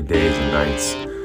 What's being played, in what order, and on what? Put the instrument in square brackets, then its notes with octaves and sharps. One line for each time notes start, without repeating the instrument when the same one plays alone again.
[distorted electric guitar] C3 [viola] G3 G#4 [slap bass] D4 [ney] C5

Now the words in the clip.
days and nights.